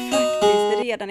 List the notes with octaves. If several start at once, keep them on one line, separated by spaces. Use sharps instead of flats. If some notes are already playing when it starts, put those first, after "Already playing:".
Already playing: B3 F#4
D#4
G#3